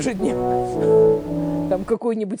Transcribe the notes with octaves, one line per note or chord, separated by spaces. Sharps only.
B2 F#3 B3 F#4
A2 E3 D4 A4
F#2 E3 D4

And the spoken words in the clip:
же дня, там какой-нибудь